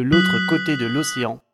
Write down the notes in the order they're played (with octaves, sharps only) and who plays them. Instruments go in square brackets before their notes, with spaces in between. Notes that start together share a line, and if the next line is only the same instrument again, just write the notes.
[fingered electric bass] F#3 [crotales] D#6 F#6 B6 F#7